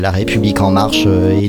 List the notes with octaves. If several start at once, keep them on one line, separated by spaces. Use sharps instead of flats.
A#2 F3 G#3 C#4
G#2 D#3 A#3 D#4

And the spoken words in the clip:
la République en marche et